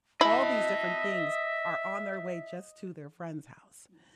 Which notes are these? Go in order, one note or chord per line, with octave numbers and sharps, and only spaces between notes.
E4 D#5 E5 A5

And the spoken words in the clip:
All these different things are on their way just to their friend's house.